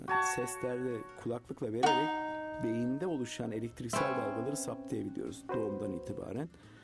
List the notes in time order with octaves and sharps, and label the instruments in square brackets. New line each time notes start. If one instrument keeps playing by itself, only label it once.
[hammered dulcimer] F#4 C#5 A5
[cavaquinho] D#4 F#4
[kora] C4 C#4 [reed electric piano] B4 C5 E5
[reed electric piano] F#4 B4 C5